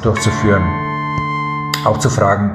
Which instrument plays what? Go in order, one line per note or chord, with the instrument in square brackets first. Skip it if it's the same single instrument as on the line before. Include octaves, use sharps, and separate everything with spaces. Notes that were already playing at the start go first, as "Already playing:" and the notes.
[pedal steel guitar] D3 A3 C#5 [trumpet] C6